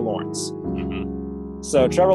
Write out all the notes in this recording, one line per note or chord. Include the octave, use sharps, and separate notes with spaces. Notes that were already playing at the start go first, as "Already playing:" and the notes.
Already playing: G#2 D#3 F#3 F#4 G#4
E4
F#4
C#2 C#3 F#3
D#2 D#3 F#3 G#4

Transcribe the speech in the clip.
Lawrence. hmm So Trevor